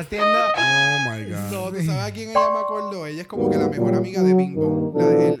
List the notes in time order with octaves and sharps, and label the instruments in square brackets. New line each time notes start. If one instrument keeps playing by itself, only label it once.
[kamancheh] D#5
G#5
[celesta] D5 G5 C6 C#6
[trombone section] D#2 G#2 G3 A#3 B3 F#4
A#2 F#3 G3
F#3 F#4
G2 D#3 A#3
B2 E3 F3 D4 A4